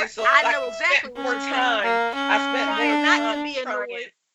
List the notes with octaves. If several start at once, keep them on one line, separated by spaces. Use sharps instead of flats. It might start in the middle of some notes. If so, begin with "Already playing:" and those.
E5
C#4
A#3
C#4
D4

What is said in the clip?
Right, So I like know exactly what more you're saying. I spent more Trying not to be annoyed.